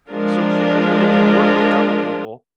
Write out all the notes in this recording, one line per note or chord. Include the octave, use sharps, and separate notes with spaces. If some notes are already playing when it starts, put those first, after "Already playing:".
F3 G#3 D4 F4 A#4